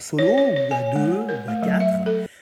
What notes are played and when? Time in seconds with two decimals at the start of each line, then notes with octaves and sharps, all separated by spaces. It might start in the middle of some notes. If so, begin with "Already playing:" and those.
0.19 C#5
0.38 C#5
0.56 C#5
0.71 G#5
0.96 G#3
1.29 A#4
1.48 A3
1.63 F#3
1.80 E5
2.06 A4